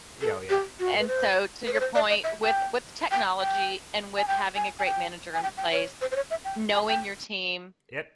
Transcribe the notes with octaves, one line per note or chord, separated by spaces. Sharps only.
A4
G4
F#4
B4
C5
B4
C#5
C5
D5
D#5
E5
G5
G5
G5
G#5
G5
G#5
G#5
G5
G#5
G5
G5
C#5
C5
C5
C#5
E5
G5
G#5
G5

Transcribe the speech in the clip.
Yeah, oh yeah. And so, to your point, with with technology and with having a great manager in place, knowing your team, yep.